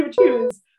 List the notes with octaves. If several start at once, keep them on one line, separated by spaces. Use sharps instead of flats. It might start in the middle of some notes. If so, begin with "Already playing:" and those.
B4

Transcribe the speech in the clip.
of Jews